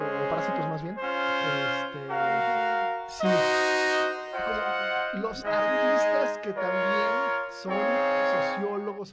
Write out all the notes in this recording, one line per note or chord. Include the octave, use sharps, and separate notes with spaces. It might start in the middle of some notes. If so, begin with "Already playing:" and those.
Already playing: G#3 C#4 G#4 C5
C#4 F4 C5
F#4 A#4 F5
D#4 F#4 C5 D#5
F4 C5 D#5 F#5
G#3 D#4 G#4 D#5
F4 A#4 C#5
C4 D#4 G#4 C#5 F5